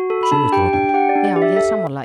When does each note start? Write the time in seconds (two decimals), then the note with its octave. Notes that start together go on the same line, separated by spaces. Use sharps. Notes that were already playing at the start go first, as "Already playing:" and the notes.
Already playing: F#4
0.10 A4
0.23 B5
0.31 D4 A5
0.53 G4 G5
0.73 D4 G5
0.89 G5
0.94 G4 F#5
1.09 D5
1.15 D4
1.25 D5
1.36 G4
1.42 E5
1.56 A4 E5